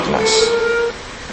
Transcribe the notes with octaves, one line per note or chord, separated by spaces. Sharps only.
A4
A#4
A4
A#4